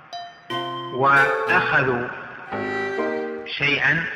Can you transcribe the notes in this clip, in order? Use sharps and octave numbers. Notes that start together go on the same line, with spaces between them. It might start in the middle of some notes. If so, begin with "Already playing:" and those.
F5
C3 F4 F5 C6
G4 A4 C5 A6
B2 B4 G#5
G#1 G4
A#3 D#4 C6